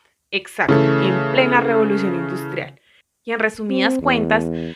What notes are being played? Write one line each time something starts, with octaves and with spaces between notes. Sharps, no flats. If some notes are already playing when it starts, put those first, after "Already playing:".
C#3 E3 A3
C4
E2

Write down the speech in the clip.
Exacto, en plena revolución industrial. Y en resumidas cuentas,